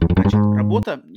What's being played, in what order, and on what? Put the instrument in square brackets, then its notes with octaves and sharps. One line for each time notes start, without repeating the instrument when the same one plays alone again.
[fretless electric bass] E2
F2
F#2
G2
G#2